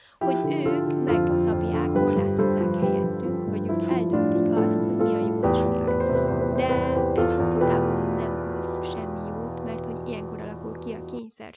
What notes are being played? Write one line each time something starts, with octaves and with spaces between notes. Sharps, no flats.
F3 E4 G4
D3
D3 F4 A4
D3
F2 F4 A4
F2
F2
D3
G2 G4 B4
G2
G2 A4 C5
F3
G2 G4 B4
G2
F3
G2
F3 E4
F3
A2 D4 F4
F3
A2 F4 A4
A2
A2 F4 A4
A2
E2 G4 B4
E2
E2 B4
C5
C3
B4
E2 C5
B4
C3 C5
E2 B4
C5
E2 G4 B4
E2 F4 A4
E2
A4
B2 G4 B4